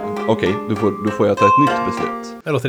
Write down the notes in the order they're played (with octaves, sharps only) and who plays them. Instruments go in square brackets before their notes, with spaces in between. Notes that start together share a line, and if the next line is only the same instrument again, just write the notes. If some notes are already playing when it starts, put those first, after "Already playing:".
Already playing: [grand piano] G#3 [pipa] A#3
[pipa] G4
D4
G4
C4
C5
[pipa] F3 [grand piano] A#3
[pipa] G4